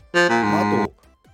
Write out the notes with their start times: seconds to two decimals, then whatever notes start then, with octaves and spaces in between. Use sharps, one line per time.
0.14 F3
0.29 A#2
0.43 G#2